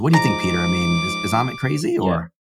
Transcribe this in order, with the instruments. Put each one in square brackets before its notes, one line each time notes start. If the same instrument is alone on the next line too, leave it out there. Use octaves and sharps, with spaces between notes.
[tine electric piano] F3 G#3 D#4 [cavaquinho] A#5 [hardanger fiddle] D6